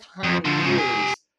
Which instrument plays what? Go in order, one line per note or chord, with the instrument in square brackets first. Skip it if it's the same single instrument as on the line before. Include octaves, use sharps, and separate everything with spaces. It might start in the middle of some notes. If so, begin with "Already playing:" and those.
[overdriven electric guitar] F2
D3 F3
G#2 C#3
G4 G#5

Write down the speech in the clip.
time years